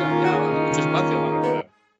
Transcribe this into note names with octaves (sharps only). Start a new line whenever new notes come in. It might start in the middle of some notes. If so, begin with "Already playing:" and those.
Already playing: D#3 C#4 F4
A#3
F#4
C#4 F4 G#4
D#4
D#3
A#3
G#4
D#4
B3